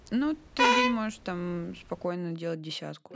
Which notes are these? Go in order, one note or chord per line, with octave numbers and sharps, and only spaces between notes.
B4